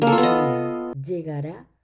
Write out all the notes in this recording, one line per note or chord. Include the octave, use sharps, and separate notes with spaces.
A#3
A4
F4
B3
D#5